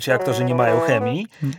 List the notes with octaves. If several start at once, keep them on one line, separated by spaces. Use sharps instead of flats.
G#3
F#3
F#3
F#3
E3
F#3
E3
C#4
B3